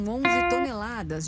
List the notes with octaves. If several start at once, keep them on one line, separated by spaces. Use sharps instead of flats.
F4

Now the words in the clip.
11 toneladas